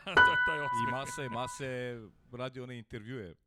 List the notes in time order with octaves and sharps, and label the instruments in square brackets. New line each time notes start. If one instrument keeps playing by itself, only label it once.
[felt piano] B5 F#6